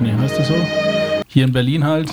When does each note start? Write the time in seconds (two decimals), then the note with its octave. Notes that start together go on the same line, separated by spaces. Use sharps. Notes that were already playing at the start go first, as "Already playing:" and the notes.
Already playing: F#2 D#3 G#3
0.20 D#5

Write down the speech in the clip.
Nee, heißt es so? Hier in Berlin halt.